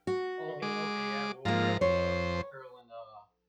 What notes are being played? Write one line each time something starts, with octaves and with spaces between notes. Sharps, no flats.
F#4
G#3 D6
G#2 F3 A#3 F4 A#5
F2 C5 C#5